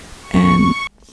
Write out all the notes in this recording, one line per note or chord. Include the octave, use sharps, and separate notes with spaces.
C#6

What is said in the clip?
En